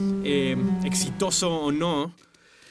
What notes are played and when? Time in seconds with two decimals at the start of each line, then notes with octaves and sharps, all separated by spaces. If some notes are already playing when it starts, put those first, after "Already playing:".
Already playing: G3
0.29 F#3
0.57 G3
0.67 F#3
1.00 F#3
1.06 E3